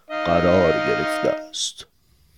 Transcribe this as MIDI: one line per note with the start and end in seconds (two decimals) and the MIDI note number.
0.10 1.50 63
0.10 1.50 75
0.10 1.50 77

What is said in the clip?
قرار گرفته است